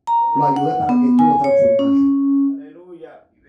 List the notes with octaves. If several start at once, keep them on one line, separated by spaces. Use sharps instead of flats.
A#5
F#5
B3
G#5
C#5
C#4